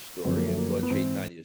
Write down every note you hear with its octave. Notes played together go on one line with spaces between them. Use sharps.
F#2 D3 F3 C4
A#3
A3
A#3
B3
G#2 E3 C4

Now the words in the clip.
story and Lord Chaitanya